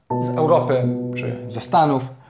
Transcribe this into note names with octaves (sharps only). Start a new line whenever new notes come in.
B2 B3 A5
B2 B3